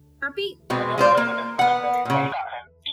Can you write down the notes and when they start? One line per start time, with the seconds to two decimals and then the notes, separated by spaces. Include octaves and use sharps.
0.70 B2 G#3 C4
0.98 G#3 F4 C5 D5
1.17 A#3
1.59 B3 F#5
2.05 A#2 C#3